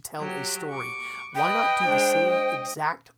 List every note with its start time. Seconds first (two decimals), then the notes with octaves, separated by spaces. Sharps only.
0.19 F#3 G4
0.70 C#6 D6
1.35 B4 D#5 G5
1.85 G#3 D4 C5
2.26 D#5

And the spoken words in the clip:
tell a story. Why not do the same exact